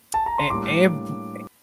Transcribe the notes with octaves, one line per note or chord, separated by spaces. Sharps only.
A5
A#5
C6
A2 G3 A#3 D4 D6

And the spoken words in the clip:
eh, es,